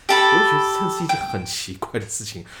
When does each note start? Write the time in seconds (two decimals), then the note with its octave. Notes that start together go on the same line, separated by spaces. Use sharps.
0.09 G4 A4 B5
1.09 G5